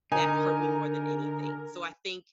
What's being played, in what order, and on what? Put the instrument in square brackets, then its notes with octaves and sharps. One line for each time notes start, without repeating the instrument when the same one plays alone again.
[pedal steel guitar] D3 [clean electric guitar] D#4 [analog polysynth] A#4 [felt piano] G#5